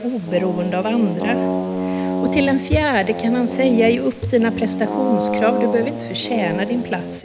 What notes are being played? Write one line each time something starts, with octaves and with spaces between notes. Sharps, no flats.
G#2
G#2
F#2
F#2
F2
F#2
F#2
G#2
A#2
G#2
F2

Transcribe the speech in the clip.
oberoende av andra. Och till en fjärde kan han säga, ge upp dina prestationskrav, du behöver inte förtjäna din plats